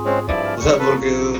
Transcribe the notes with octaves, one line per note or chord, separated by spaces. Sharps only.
G#3 C4 C#4
G2 F3 E4 D5
D#2 G3 C#6
A4 B4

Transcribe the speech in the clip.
o sea, porque